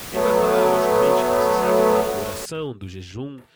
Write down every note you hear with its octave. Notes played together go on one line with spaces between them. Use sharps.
F#3 A3 B3